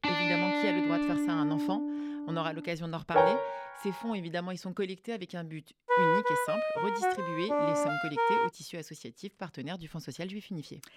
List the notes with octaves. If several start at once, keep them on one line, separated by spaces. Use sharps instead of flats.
D4 D5
A#4 B4 C#5 G5 G#5 A#5
B4
B4
D#5
A#4
F#4
C5
D4
F5
A#4